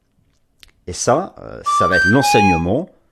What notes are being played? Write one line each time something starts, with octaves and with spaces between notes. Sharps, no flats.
D6
G6
G#5